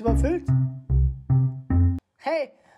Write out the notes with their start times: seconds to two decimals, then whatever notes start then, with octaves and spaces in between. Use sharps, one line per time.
0.08 C2 C#4
0.48 C3
0.90 C2
1.30 C3
1.70 F2 C4